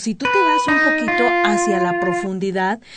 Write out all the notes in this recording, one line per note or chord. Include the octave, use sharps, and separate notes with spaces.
B4
D#4
F4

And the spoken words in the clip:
si tú te vas un poquito hacia la profundidad,